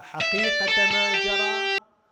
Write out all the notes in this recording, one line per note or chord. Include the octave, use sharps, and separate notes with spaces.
E5
E5
D5
A4
A4
G4